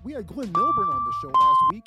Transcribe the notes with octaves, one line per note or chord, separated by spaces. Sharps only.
D6
C6